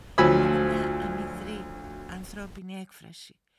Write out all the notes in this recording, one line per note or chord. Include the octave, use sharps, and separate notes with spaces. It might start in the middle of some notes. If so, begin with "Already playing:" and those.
D2 F3 F#3 G#5 B5 E6